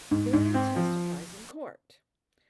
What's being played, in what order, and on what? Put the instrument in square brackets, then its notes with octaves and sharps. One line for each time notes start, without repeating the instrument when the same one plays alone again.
[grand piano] G#2
G#2
C4
F3